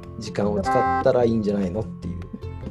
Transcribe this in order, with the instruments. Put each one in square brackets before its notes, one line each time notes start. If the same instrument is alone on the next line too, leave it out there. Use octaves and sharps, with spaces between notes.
[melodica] C4 G4 C5